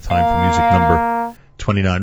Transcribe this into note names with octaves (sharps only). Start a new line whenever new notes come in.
A#3 F5